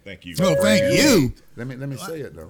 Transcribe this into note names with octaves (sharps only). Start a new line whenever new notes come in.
C#5